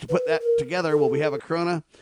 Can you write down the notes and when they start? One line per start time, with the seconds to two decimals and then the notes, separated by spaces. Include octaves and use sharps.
0.09 B4
0.25 A#4
0.41 A#4
0.89 A4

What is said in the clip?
to put that together. Will we have a corona